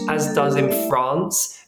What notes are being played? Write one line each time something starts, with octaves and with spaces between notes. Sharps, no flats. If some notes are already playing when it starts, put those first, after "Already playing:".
Already playing: G3 A#3 D4 A#4
A4
G4
A4
D5
A3 E4 E5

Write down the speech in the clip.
as does in France.